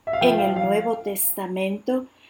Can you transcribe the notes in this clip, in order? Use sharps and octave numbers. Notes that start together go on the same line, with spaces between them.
E5
F5
F3 G5
F5
F5